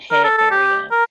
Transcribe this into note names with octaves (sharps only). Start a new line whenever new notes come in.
A#4
A4
A4
G4
A#4